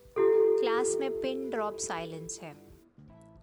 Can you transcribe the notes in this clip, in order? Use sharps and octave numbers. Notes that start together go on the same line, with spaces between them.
F4 G4 A4